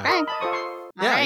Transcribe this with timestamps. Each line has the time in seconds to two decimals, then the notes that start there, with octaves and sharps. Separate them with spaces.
0.08 A#4 D#5
0.28 D#5 A5 B5
0.40 F4 A4 C5 C#6 D#6
0.52 C6 C#6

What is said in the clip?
Okay. All yeah, right.